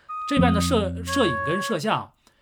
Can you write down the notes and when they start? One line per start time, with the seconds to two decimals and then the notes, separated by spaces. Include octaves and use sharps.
0.10 D#6
0.37 F2 F3 C4
1.08 C#5